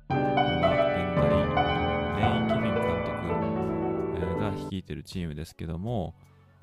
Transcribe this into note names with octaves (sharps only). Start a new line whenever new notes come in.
C#2 B2 G3 D4 G5
F#5
E5
D5
E5
E1 D2 D3 D5
D5
D5
F#5
G5
A1 A2 F#3 A3 F#5
E5
D5
B4
A1 G2 E3 A3 A4
C#5
F#4
E4
F#4
G4
B4
E2 D3 G3 B3 A4